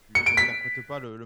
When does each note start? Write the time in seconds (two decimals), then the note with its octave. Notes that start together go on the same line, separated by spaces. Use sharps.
0.15 C#7
0.26 D7
0.37 B6